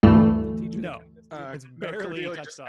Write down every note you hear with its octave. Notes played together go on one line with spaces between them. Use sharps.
D2 G2 E3 A3